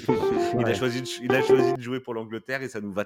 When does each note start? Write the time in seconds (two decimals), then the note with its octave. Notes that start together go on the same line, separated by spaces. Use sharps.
0.09 A4
0.23 G4
0.36 F4
1.30 G4
1.39 A4
1.49 G4
1.59 F4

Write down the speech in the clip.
il, a choisi de, il a choisi de jouer pour l'Angleterre et ça nous va